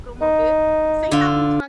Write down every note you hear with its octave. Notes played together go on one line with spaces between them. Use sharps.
D#4
D3 F4